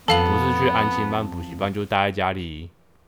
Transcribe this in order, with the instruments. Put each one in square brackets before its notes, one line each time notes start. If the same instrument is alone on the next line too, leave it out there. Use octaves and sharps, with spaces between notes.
[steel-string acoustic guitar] F2 [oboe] B3 [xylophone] A4 F5 F#7 [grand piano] A5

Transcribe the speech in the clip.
不是去安亲班、补习班，就待在家里